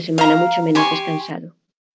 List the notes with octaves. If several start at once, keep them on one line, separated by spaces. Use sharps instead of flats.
F5 A#5
G4 G#5 C6 C#6